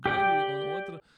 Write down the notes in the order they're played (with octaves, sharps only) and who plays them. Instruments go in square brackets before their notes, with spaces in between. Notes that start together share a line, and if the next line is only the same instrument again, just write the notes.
[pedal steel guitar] G4 D5 G5